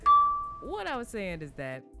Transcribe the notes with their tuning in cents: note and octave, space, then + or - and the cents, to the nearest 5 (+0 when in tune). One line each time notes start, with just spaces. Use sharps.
D6 -20